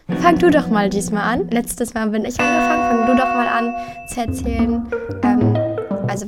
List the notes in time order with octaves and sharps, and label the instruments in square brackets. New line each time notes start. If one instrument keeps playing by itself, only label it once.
[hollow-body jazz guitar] F3 F#3 B3 C4 D#4 F#4
[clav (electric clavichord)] B3 [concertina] F#4 [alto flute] F5 [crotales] E7
[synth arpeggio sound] F2
C2
A#3
A#4
G2
B3
A2
D#5
A4
G3
B2